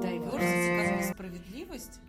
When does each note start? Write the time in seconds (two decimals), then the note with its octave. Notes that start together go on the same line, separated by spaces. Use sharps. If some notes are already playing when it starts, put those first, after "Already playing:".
Already playing: A#3 F4
0.37 F3 F4
0.84 G3